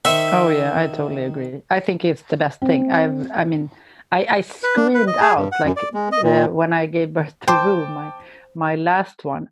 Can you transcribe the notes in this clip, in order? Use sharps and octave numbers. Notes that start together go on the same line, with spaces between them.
D#3 C5 E5 C#6
C4
B4
D4
B4
D#5
G#4
G2
F#5
F#2
D5
G#3
D#5
A#2
C5 G5 A5 D6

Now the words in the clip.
Oh yeah, I totally agree. I think it's the best thing. I've, I mean, I, I screamed out like uh, when I gave birth to Ru, my my last one.